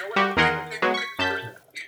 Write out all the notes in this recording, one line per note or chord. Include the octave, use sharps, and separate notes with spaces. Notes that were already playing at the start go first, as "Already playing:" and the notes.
G3 F#4 G4
E2 D#3 G#4 A#4 F#5 C6
F#3 G#3 B3 F#4
C#6 B6
F#2 A5 G6 B6